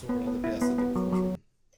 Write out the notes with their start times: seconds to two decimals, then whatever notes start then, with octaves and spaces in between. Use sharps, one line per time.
0.09 B3
0.27 B3
0.44 E4
0.61 B3
0.78 B3
0.96 F#3
1.13 F#3